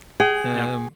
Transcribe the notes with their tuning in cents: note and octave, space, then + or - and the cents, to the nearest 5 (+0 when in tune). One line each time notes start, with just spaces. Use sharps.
G#4 +0 G5 -45